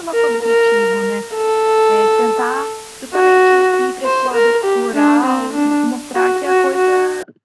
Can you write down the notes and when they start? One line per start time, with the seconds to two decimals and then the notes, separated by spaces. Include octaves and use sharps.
0.14 A#4
0.44 A#4
1.35 A4
3.14 F#4
4.05 C5
4.34 A#4
4.65 G4
4.95 D4
5.25 C4
5.54 D4
6.15 F#4
6.46 F#4
6.75 F#4